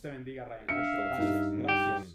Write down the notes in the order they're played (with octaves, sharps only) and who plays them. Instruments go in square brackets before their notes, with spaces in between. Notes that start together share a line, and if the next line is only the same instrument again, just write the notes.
[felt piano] D4 C#7 [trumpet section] E5 F5
[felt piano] G2 G3 D#4
[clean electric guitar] G4